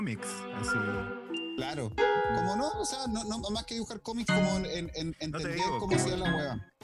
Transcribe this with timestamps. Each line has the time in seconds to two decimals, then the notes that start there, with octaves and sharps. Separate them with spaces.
0.14 G3 B3
0.68 F6
1.30 E4 F7
1.98 G#4 A#4 B4
4.28 D3 F#3 D#5 F#6 C7
5.59 A#5
5.91 G#2 C3 E4 F#4
6.25 C#3 F3 G#6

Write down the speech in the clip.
cómics, así. Claro, mm. como no, o sea, no, no, más que dibujar cómics, como en, en, en entender digo, cómo hacía la hueva.